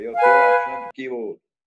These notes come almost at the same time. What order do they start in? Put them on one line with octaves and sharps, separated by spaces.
F5 G#5 B4